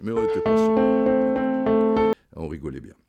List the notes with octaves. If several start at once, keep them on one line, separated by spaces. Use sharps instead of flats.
A4
A3
C4
C4
C4
A3
A4